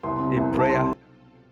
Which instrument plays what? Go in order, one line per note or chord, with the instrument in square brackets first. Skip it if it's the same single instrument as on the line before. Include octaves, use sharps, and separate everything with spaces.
[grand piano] C2 C6
C3
C2
C2
A5
C3 C6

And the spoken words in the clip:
in prayer